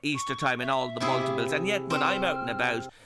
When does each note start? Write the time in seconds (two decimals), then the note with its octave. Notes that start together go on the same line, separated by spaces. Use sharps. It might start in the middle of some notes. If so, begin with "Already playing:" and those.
0.14 C#6
0.60 E5
1.00 C3 E4 G#4
1.90 C4 F6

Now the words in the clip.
easter time and all the multiples and yet when i'm out and about